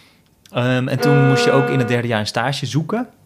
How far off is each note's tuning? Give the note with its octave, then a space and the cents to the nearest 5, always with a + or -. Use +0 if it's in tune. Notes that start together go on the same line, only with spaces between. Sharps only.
G#3 +0 B3 -45